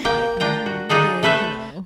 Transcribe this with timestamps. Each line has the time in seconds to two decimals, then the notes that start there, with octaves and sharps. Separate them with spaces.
0.05 A#3 G5
0.40 D4 F4 G5 A#5
0.66 F#4
0.89 D4 D#4 F4 G#4 A4
1.23 A3 A4 B4 C5 E5